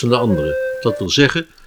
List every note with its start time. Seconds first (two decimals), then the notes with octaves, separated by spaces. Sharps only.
0.08 B4
0.29 C#5
0.33 C5
0.87 D5